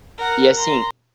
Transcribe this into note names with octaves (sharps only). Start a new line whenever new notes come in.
A#4 F#5
A#5 C6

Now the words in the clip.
E assim,